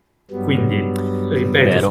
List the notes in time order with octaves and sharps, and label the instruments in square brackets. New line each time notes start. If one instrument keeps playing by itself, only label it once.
[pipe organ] G2 F#3 G3 B3